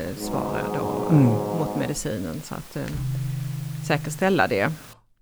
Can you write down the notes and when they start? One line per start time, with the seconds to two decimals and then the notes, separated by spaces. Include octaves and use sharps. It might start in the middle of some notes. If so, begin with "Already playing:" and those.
0.16 G#2 F#3 B3
2.93 C3 D#3